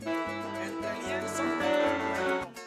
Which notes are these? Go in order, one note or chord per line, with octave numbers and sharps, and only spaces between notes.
E3 E4
E3
G2 E4
E3
E2 E4
F#3
E4
D3
E4
E2
F#3 D4
A2
C#4
A2
F#3
C#4